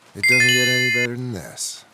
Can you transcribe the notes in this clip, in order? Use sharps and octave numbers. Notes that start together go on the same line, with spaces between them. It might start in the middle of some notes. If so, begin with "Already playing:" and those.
C7
D#7
A6
F#7